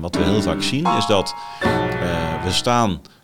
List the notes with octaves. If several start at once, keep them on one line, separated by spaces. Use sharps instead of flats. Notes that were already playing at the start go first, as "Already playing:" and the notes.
F#2 D3 D#3 G3
F5 G#5 A#5 C6 C#6 E6
B1 G#2 F3 F#4 C#5 A6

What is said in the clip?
wat we heel vaak zien is dat uh, we staan